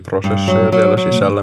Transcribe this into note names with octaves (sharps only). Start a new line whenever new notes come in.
G2
F#3
F#3
F#3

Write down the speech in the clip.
prosesseja siellä sisällä